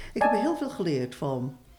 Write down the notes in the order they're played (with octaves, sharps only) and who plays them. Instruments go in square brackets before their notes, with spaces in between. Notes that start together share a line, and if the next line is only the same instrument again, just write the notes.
[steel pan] D5 D#5 G#5 A5